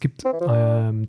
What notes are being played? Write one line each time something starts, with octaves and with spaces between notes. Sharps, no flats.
C4
E3
F3
D4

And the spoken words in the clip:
gibt ähm,